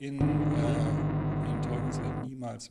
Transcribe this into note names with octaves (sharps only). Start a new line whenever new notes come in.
G#1 D3 D#3